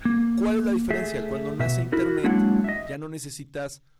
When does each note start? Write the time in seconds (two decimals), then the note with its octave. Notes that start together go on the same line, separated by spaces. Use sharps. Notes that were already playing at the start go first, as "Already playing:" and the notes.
0.05 A#3
0.91 A3 G#4 E5
1.59 B2 E5
1.92 E4 F#4 A#4
2.24 F#3 G#3 A#3 D4 E4 F#5
2.64 D#5 E5